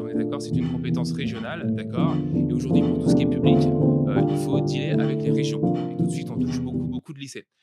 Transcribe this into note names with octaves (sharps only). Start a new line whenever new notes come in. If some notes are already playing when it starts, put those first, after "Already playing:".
Already playing: A#2 A3 D4 F4
A#2 A3 D4 F4
E2 C3 E3 A#3
E2 C3 E3 A#3
A2 G3 A#3
A2 G3 A#3
E2 D3 F3 A#3 D4
E2 D3 F3 A#3 D4
E2 C3 F3 A3 D4
E2 C3 F3 A3 D4
E2 D3 A3 C4 F4
E2 D3 A3 C4 F4
D3 G3 D4 F4
D3 G3 D4 F4
D3 A3 E4
D3 A3 E4
C3 F3 A#3 D4 F4
C3 F3 A#3 D4 F4
E2 C3 G3
E2 C3 G3